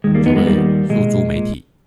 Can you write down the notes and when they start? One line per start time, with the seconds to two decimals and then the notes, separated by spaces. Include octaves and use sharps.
0.04 D#2 D#3 G#3
0.15 G3 A#3
0.26 B3 D#4
0.36 G#3 B3
0.47 D#2 D#3 G3 A#3
0.89 B1 A#2 G#3
1.36 A#2